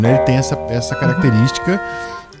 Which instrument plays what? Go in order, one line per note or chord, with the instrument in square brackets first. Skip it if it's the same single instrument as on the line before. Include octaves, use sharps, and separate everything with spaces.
[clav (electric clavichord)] D#2
[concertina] B4 E6
F4 A#4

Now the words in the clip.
né, ele tem essa, essa característica uhum.